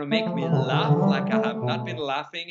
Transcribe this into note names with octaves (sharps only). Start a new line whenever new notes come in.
A3
F3
E3
D3
C3
D3
E3
D3
F3
G3
A3
B2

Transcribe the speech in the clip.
to make me laugh like I have not been laughing